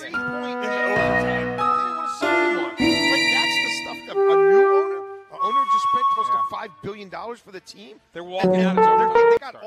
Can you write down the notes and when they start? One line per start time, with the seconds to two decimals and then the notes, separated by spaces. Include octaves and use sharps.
0.14 B3 F6
0.64 D#5
0.96 B1 D#7
1.58 G#5 D#6 E6
2.21 D4 E4 F4
2.80 B3 D4 E4 A#5 B6 D7
4.12 G4
5.39 C#6
8.44 F#3
8.77 A4
9.15 A#4